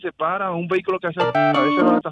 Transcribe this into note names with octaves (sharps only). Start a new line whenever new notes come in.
B1 A#4 D5 A5
D3 E5 G5
D4 D5 C#6
A#3 D#4